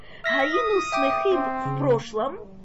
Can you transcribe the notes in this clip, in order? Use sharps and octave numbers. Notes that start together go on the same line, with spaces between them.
E5 F6 A#6 B6
D#6
E5 G5 D6
C4
C#3